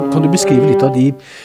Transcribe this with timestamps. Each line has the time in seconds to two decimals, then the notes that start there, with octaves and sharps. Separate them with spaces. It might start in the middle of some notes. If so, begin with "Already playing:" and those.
Already playing: C#3
0.39 G3